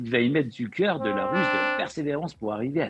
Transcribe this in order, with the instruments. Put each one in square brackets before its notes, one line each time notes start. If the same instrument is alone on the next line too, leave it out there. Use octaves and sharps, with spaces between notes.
[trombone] C4
[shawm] D4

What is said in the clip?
Il va y mettre du cœur, de la ruse, de la persévérance pour arriver à